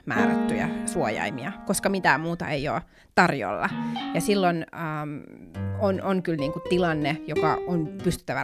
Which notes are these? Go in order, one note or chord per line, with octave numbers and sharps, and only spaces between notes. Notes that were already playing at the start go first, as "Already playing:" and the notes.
G#3 A#3
A6
D#3 A#3 B3
C#4 F#5 G5
G2
D4
C5
B4
D#4
G4
G3
B2